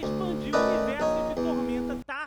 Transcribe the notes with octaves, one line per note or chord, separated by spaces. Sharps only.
D2
D#3 A3 C#4 B4 D5 D#5
A#1 D#4 C#5
E2